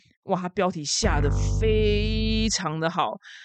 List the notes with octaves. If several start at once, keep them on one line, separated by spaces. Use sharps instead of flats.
G1 D#2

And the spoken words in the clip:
哇，他标题下的非常的好。